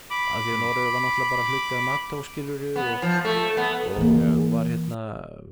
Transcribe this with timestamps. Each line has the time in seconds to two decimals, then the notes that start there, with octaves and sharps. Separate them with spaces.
0.10 B5 D6
2.76 B3
3.02 F3
3.25 A3
3.57 B3
3.96 E3 A#3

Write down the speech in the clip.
af því að mm. Nóri var náttúrulega bara hluti á NATO skiluru og, og, og var hérna